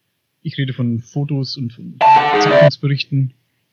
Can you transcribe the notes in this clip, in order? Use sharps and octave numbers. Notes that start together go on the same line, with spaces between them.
C#3 A5
A4 F#5
D#4 G#4
E4 D5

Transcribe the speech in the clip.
Ich rede von Fotos und von Zeitungsberichten.